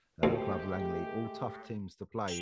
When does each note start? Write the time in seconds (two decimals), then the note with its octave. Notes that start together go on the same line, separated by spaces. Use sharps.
0.23 D2 G#3 A3 G4